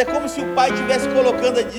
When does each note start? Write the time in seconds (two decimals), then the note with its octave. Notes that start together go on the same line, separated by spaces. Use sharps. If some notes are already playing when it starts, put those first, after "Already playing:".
0.07 E4
0.38 F3
0.69 G#3
1.01 C#4
1.32 E4